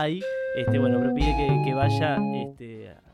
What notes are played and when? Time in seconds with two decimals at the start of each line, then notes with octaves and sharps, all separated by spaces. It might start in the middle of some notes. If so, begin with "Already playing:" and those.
0.21 C5
0.67 A2 B3
1.20 A1 D#3 E3 A#3 G#5
1.49 D3 G3 D#4 F#4
1.82 A2 C#3
2.17 G#3